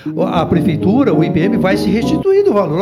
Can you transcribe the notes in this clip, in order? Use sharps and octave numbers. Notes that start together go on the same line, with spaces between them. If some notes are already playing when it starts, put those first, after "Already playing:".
D#3
F#3 B3
F2
C3 F3 A3 D4
G#2
D#3 G#3
D3
F3 A3 C#4 F4
F#3
B3 D4 G4
D#2
D#3 G#3
D#2
C#3 F#3 B3